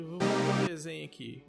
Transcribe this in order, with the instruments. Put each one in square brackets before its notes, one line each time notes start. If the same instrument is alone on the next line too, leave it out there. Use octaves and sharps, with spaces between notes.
[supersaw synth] C3 G3 A#3 D#4 G4